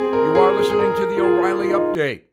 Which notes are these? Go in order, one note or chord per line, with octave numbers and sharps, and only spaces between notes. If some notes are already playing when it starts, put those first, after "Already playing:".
Already playing: C4 G#4
A#4
G#4
G#4
G#4
A#4
F4
G#4
F4
D#4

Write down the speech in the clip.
You are listening to the O'Reilly Update.